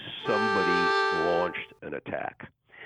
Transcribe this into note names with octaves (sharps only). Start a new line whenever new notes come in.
G4 A4